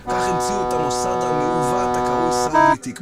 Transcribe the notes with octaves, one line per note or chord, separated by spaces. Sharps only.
B2 B3
D#4 E4